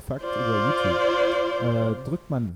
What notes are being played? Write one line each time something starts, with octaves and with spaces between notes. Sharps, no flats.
F4 C5 D5